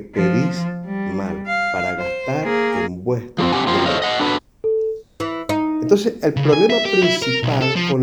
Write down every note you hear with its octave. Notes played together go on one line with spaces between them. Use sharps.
F3
G3
F5
C5
A#3 G#4
F3 A#3 C4
D3 C4 G4 F#5 G#5
F#2 F3 A#3 C4 F4
A4 C5 C#5 D#5 F5
D#5 F#5
D4 F#4 A4 B4
A4
E3
D#4
C#3
G#5
E5
G4
E4
A#4
B1
A4
F3